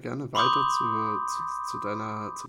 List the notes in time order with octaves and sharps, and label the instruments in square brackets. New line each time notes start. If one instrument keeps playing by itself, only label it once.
[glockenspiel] B5 C6 D6 D#6 G6